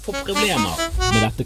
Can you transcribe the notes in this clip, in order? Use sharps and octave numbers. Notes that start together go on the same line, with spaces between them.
C#4
D4
D#4
E4
F#4
G4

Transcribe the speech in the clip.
å få problemer med dette